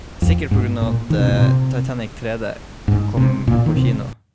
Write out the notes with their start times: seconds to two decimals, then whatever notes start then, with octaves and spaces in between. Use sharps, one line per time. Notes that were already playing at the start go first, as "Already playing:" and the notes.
0.22 F2
0.51 G#2
0.82 A#2
1.10 D#3
1.19 C3
1.28 A#2
1.37 C3
2.88 G#2
3.17 C3
3.48 A#2
3.66 D#3
3.77 C3